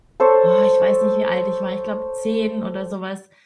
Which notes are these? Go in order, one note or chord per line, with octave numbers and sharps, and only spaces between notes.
A4 C5 C#5